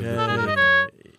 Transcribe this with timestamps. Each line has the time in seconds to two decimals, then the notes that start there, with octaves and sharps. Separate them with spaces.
0.17 A4
0.27 G#4
0.37 A#4
0.47 D#5
0.57 C#5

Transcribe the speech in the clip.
de projet, et- et- et